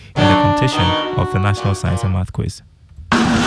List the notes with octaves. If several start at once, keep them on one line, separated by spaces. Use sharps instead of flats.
D#3 F#3 D4
B2 D#3 D#4
F#4
A#2
A#2